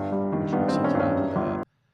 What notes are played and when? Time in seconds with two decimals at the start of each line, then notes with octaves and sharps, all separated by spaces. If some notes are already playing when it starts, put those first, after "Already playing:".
Already playing: G1 G2
0.12 G3
0.32 D#3
0.53 G2 B3
0.68 C4
0.74 D#3
0.84 C#4
0.95 G2 C#4
1.15 F#2
1.36 G1